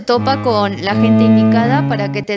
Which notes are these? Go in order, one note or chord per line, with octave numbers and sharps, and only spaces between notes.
G#2
A2
C#3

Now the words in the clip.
topa con la gente indicada para que te